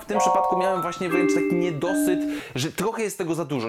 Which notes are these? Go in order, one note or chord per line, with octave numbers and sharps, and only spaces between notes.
C5 D5 F5 F#5 A#5 C#6
E6
D4 D#4 G4 D6 C7 E7
D4 D#5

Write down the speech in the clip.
W tym przypadku miałem właśnie wręcz taki niedosyt, że trochę jest tego za dużo.